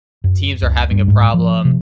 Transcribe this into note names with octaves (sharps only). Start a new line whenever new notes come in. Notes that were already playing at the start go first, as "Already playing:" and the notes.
F#2
C#2
G2
G#2
F3
C3